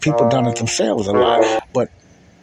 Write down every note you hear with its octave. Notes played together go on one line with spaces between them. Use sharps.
A#2
B2
A#2
A2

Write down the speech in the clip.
People done it themselves a lot, but